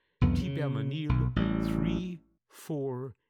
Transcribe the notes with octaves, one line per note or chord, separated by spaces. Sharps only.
C2 F2 D3 B3
C#3
B1
A1 G3